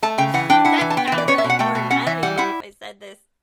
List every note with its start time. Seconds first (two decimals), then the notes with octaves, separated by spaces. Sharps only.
0.03 A3 A5
0.18 C#3 G5
0.34 E3 F#5
0.50 D4 G5
0.65 E4 F#5
0.81 E3
0.90 A5
0.97 B3 G5
1.07 G5
1.12 E3
1.18 D5
1.28 C#4 C#5
1.38 E5
1.44 B2
1.50 F#5
1.59 A3 G5
1.75 B2
1.91 C#4 F#5
2.07 E3 E5
2.23 G3 F#5
2.37 E4 F#5